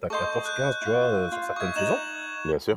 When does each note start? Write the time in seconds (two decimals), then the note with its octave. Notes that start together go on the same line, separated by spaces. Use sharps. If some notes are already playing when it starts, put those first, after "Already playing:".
0.10 A4 D#5 C6 C#6 G6
0.46 F#6 G6
0.82 E4 F4
1.32 F4
1.56 E5 C#6 D#6 G#6
1.76 D#4 E7 F#7